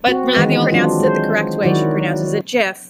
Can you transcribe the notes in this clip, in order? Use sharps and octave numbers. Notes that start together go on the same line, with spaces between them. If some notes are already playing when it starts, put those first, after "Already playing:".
C4 F#4
D#3 E3 G#3
F#3 C4 D4 F4
G#3 C5
D#3 F#3 E4 F#4 D5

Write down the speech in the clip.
But really Abby only- pronounces it the correct way. She pronounces it Jiff.